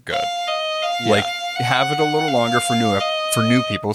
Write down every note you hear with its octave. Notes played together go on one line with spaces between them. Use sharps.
F5
D#5
F5
F#5
F5
D#5